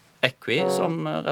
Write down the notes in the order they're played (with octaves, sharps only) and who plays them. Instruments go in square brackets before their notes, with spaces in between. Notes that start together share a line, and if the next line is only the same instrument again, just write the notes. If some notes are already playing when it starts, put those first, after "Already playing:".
[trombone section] C#3 [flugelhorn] F#3 [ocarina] B4